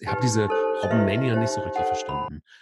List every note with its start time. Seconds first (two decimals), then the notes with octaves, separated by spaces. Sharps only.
0.07 D#4 G4 B4
0.48 D#4 A4 C5
0.83 D#5
0.91 E4 G4 B4 E5
1.34 D#4 G4 C5
1.76 D#4 A4 C5 F#5
2.09 B5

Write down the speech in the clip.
ich habe diese Robben-Mania nicht so richtig verstanden.